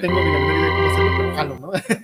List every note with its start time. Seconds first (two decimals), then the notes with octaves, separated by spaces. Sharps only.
0.08 F2 G4 B5 C6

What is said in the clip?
tengo ni la menor idea de cómo hacerlo, pero jalo, ¿no?